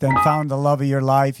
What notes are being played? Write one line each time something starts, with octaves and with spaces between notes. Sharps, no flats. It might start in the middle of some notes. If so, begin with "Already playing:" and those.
G#5 A#5 D#6 B6